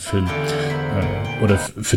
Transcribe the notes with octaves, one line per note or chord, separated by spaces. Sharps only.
E4 F4
E2 D3 F4 G4 G5 A5
A#4 C5 E5 B5
A#2
G5
D#4 F4 B4 C5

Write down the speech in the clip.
Film äh, oder für